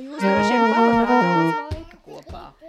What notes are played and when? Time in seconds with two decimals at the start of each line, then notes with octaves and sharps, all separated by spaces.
0.20 G3 A#4
0.35 G#3
0.50 B3
0.58 A#3
0.66 A3
0.75 A#3
1.07 B3 A#4
1.22 F3
1.36 E3